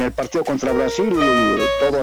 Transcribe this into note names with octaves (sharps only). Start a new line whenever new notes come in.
A#4
D#5
C#5